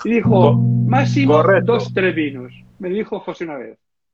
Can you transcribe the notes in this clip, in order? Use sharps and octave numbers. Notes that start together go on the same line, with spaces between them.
B2 F#3 A#3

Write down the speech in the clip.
Y dijo, máximo correcto. dos, tres vinos. Me dijo José una vez.